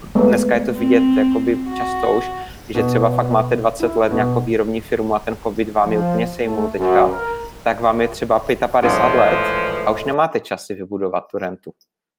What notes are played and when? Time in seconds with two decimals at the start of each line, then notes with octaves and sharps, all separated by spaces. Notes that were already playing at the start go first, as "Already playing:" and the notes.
0.15 G#3 A3 B3
0.77 C4
1.67 F#4
2.75 B2
3.80 E4
4.11 B2
5.83 F3
6.42 A3
6.78 F#2
7.11 A#4
8.83 A#1 A2 E3 F3 G#3 D6